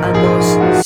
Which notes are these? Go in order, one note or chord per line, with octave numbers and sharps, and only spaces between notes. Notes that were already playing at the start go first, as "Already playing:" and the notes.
Already playing: A#1 G#2 F3 A#4
G#4
F3 F#4